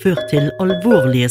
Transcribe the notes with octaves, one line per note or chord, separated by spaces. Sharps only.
D#5
D#5
D#5
C5